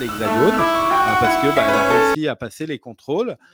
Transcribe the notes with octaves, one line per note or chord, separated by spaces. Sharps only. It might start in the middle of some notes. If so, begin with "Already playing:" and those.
Already playing: F#6
E6
A3 E6
E6
E4 D6
C#6
F#4 G5
F#5
E4 F#5
C#4 E5
B4
C#5
A4